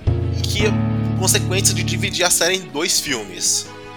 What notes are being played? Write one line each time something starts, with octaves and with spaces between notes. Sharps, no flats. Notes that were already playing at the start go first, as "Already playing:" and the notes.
F2 A#2 C#3
D2 A2 A3 B3